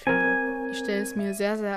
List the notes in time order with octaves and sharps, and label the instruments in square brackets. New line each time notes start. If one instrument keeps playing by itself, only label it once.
[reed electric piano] C4 A#4 [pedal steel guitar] G#5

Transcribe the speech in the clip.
finde. Ich stelle es mir sehr, sehr